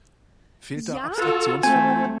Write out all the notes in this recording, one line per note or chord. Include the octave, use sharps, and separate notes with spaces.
F4 F#4 A4
A3 C4 G#5